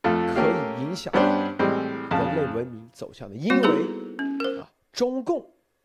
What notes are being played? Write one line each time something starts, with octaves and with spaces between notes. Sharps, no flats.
F2 A3 F4
A3 A#3 C#4 G4 F5
G2 B3 C#4 D4 G4 C5
A2 E3 G3 G#3 C4
F2 C#3 A5
G3 A#3 B3 F#4
D#4 E4 G#4 A4 B4 C5
C#4
A#4 C5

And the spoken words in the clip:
可以影响人类文明走向的。因为啊，中共